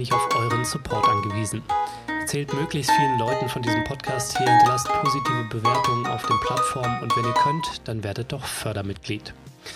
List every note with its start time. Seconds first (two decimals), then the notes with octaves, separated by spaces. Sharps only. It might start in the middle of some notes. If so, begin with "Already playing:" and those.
0.11 G#4 B4 C#6
0.31 C#6
0.50 D#4 D#6
0.90 G#4 B4
1.03 C#6
1.30 D#4
1.69 G#4 B4
2.08 D#4
2.48 G#4 B4
2.88 D#4 A5
3.27 G#4 D#5
3.67 D#4
4.06 G#4 D#5
4.35 F#5
4.46 D#4 G#5
4.66 D#6
4.85 G#4 D#5 D#6
5.05 C#6
5.25 D#4 D#6
5.65 G#4 D#5 C#6
5.74 B5
5.84 C#6
6.04 F#4 D#6
6.24 D#6
6.31 C#6
6.44 B4 D#5
6.57 D#6
6.83 F#4 D#6
7.10 C#6
7.23 B4 D#5
7.36 B5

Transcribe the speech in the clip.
ich auf euren Support angewiesen. Erzählt möglichst vielen Leuten von diesem Podcast hier, hinterlasst positive Bewertungen auf den Plattformen und wenn ihr könnt, dann werdet doch Fördermitglied.